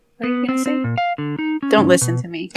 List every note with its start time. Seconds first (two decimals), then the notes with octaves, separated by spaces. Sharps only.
0.24 B3
0.49 C4
0.66 C4
0.84 A#2
0.98 F5
1.18 D3
1.39 D#4
1.63 C#4
2.02 B2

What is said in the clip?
What are you gonna say? Don't listen to me.